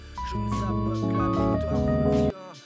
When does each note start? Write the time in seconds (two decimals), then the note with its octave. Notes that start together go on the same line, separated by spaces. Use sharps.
0.18 B1 B5
0.34 A2 G#3
0.51 B1 C#6
0.69 A2 G#3
0.86 A2
1.02 F#3 A3 C#4
1.15 C#6
1.20 A2 D#6
1.37 F#3 A3 C#4 E5
1.54 D#2 D#5
1.71 C#3 G#3 B3
1.88 D#2 D#5
2.05 C#3 G#3 B3